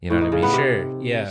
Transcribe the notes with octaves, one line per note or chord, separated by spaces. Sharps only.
A2
D#4
C#3
B3
C3